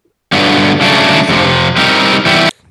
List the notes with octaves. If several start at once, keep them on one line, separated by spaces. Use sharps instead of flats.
G2 D3 F#3 B3
C#3 F#3 A3 D4
F2 C3 F3
G3 C4 D#4 G4 A#4
E3 G3 B3 E4 G4